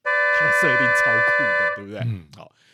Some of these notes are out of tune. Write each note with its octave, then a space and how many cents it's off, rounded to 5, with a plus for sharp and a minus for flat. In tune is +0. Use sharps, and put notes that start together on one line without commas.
B4 +40 D5 +0